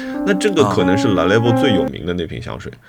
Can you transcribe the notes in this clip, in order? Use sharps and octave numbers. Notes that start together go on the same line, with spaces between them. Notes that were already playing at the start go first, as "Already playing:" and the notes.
Already playing: C4
D4
C#4
C4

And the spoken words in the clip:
那这个可能是 La Label 最有名的那瓶香水。